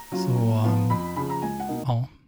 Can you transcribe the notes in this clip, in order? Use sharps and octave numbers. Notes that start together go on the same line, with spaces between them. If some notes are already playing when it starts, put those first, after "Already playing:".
Already playing: A#5
F#3 C#4 F4
A#2
F3 B3 F4
F2 B5
C#3 F3 B5
A#5
C#2 G#5
F#5
B2 A#3 D#4